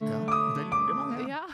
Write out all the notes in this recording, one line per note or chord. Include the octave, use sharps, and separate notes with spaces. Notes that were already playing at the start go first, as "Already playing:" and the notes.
Already playing: D3 A3
D6
D#6
D6